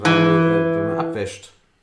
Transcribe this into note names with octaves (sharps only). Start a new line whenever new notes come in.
E3